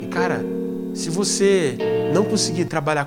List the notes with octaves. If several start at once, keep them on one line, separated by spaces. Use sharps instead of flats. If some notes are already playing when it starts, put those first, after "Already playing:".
Already playing: F#3 A3 C4
A#4
A#2 F#3 A#3 D#4 A4